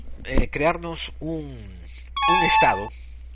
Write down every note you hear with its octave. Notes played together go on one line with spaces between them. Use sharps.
C#6
G#5
A5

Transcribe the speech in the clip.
eh, crearnos un, un Estado,